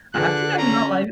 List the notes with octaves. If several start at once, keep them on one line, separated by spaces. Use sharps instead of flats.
D3 F4 G#4 B4 F#6
C#4 A#5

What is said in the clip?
Aqui mesmo na live